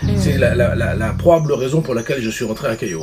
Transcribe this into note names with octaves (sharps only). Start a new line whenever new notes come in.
A#1 F#2 C3 D#3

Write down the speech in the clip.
c'est la, la, la, la probable raison pour laquelle je suis rentré à Caillou.